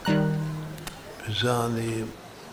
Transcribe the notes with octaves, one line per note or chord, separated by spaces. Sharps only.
D#3 G3 A#5 F#6